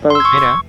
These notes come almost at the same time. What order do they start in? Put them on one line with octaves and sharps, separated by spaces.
C6 E6 G#6 C#6